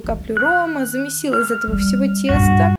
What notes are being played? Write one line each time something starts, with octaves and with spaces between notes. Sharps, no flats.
D#3
F#6
F6
G3
A#1 G2 F#4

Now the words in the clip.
каплю рома, замесила из этого всего теста.